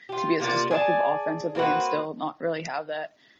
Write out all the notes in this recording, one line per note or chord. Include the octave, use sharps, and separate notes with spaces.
F4 G4
C3 A#3 F4 D5
G#4 D5 G#5 A5
A#3 C4 F#4 B4